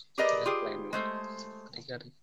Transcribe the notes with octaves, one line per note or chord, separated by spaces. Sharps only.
G4 G#4 A#4 B4 D5 D#5
F4 G4 G#4
G#3 A3 C5